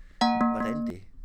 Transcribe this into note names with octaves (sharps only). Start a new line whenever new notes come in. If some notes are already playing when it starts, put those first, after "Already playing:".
A#3 F#5 A#5
A#3
A#3